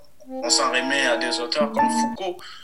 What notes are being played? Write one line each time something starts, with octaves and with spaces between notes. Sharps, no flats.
C4
E4 A#4 G#5
A3
A#3 D#4 A5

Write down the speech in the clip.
on s'en remet à des auteurs comme Foucault,